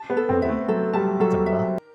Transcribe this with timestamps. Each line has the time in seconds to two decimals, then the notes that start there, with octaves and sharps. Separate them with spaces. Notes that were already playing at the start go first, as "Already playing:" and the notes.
Already playing: A5
0.10 B3
0.17 A4
0.29 C4
0.42 B3 E5
0.49 A3
0.68 F#3 A4
0.93 G3 A5
1.20 F#3 A4
1.46 E5